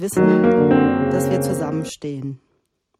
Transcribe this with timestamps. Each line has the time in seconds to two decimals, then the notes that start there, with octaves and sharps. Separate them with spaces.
0.16 D#3 F#3
0.44 A#3
0.57 D3
0.71 C4
0.99 C#3